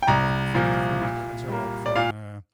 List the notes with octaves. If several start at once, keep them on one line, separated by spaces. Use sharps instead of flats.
G5
C2 A#5
A#2 F3 A#3
A#2
G3 A#3
D5
A#2 F5